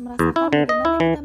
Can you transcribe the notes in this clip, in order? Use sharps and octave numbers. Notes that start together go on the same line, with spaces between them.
E2
E4
D3
D#5
E4
E3